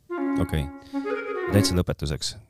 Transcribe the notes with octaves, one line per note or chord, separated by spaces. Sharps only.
F4
C#4
C#4
G#4
B4
A#4
G#4
F#4
F4
C#4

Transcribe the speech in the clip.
okei okay., ja täitsa lõpetuseks,